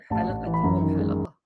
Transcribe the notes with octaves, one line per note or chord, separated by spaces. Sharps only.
A1 A5
A1
E3
B5
F#2 A#5
D#3
G#3